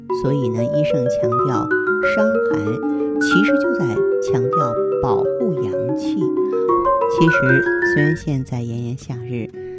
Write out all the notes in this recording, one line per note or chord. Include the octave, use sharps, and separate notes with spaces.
F#4 B5
B4
F#4
D5
D5
B4
D5
F#4
D#6
F#4 E6
D#4 E6
F#4 F#6
F#4 F6
C#5 F6
C#5
A#4
D#4
A4
D4
A4
D4
F#6
D4 F6
C#5
F4
F4
G4
B4
G4
B4
D#6
D5 E6
G4
B4
G4
C#5
F#4
F#4
C#5
D#4
D#4
F#4
F#4
A#4
F4 C#6
C#5 C6
A#4 B5
F4 B5
F#6
C#5 F6
F#6
F4 G6
F4 G#6
F4 A6
F4 A#6